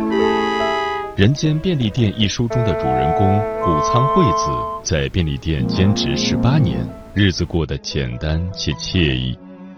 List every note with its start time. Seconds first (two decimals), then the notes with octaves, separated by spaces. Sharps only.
0.11 G4 G#4 B5
2.50 A3
2.84 F#5
3.62 C6
5.58 A#2 F3 G#3 A#3 C4